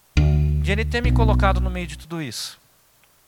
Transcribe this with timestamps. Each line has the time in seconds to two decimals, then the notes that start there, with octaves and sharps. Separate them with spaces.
0.17 D2
1.04 B1